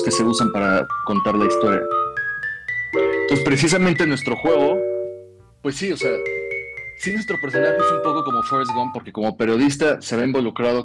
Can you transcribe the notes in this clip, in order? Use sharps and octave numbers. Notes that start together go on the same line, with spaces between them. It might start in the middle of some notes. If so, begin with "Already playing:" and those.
Already playing: F4 A4 C5
C#6
E6
F6
D6
C#6
F4 A4 D5 D6
E6
D#6
G#6
A6
B6
E4 G4 A#4 C#5 C7
B6
C7
C#7
C7
B6
C#7
F#4 A#4 D5
G4 A#4 C#5 C#7
C7
C#7
C7
B6
B6
E4 G4 B4 D5 G#6
D#6
D6
D#6
D#6
A5